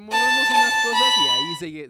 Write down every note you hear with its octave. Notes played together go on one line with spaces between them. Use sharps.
A5
A5
B5